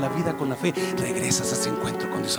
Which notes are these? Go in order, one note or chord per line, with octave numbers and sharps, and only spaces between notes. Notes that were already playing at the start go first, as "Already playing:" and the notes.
Already playing: F#2 E3 G#3
C#3
C#3
C#3
B3
F#3
F#3
F#3
C#4
A3
A4
F#3
F#4
C#4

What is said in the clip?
la vida con la fe, regresas a ese encuentro con Dios.